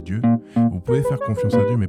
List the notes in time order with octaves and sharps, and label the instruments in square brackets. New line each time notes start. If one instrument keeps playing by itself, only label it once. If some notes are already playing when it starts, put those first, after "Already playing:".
[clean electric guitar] A#2
A#2
[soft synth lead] A#4
B4
C#5
B4
[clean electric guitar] A#2 [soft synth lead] B4